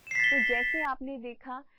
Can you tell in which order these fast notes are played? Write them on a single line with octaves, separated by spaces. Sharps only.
E7 C7 B6 A6 G7